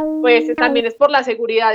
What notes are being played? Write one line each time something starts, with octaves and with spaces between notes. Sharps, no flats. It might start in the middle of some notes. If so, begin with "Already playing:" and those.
Already playing: D#4
D#4
C#4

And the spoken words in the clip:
pues también es por la seguridad.